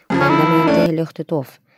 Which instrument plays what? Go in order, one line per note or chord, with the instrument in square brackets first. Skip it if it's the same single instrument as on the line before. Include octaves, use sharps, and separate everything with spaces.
[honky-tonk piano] F2 C#3 F3
[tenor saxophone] C#4
E4
[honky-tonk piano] E3 A3 C#4 [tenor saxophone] D4